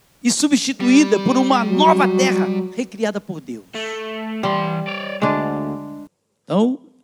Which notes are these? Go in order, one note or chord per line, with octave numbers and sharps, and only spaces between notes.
G3
F#3
A3
E3 G3 C6
C#5 D5
D2 G#3 D4